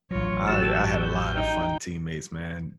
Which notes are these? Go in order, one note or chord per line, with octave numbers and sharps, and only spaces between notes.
A1 F#3 F4 C#5
F#4 G4 A5 E6
G6
D#4 G5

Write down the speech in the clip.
I I had a lot of fun teammates, man.